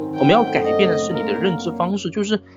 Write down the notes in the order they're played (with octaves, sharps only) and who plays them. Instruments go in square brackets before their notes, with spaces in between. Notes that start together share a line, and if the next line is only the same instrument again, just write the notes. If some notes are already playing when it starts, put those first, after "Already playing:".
Already playing: [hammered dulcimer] F#2 D#3 C4
[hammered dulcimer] F#3 [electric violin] G5
[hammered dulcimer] A3
[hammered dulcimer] D4 [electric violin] D#5
[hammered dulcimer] A2
[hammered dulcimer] A#3 [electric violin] A#4
[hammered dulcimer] A#3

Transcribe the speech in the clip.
我们要改变的是你的认知方式，就是